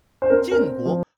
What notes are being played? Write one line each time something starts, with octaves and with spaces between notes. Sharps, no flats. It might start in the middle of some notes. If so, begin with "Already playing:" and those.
C5
C4 A#4
A#4
C4
F3